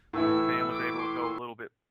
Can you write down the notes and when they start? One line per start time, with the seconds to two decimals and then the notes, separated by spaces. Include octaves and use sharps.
0.13 A2 E3 A3 E4 E6
0.71 D6
0.99 C6
1.21 C6